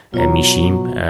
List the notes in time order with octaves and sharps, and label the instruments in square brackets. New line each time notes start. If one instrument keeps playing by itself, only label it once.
[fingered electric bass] B2 [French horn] F#3 [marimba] F4 C#5 A#5